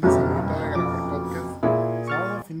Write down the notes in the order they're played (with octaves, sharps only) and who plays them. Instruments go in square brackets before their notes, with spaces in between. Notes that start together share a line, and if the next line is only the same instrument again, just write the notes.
[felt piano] F#1 F2 B2 [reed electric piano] F#3 E4 G4
[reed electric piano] F3 D6
[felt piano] A#2 G#4 [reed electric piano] E4
[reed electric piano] C#6 F6 A6